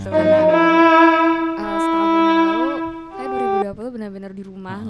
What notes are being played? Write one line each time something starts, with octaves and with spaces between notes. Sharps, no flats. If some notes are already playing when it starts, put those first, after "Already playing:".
D#4
E4
E4
G4